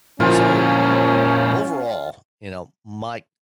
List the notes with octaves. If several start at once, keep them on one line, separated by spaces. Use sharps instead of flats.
A#2 F3 C4 C#4 E4 F4 A#4 G#5